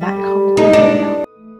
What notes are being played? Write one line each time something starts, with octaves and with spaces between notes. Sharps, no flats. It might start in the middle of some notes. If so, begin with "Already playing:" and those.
Already playing: G3
D#4
D4